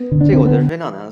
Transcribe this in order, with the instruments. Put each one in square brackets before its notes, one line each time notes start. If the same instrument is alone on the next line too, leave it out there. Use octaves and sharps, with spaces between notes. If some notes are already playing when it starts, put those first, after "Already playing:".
Already playing: [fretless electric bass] B3
D3
D4
D3 C4
B3